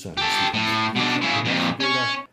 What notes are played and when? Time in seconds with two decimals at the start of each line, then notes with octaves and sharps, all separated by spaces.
0.17 G4 A4
0.54 A2
0.95 B2 D4
1.21 C#3 E4
1.45 F2 A#2
1.80 C#4 C#5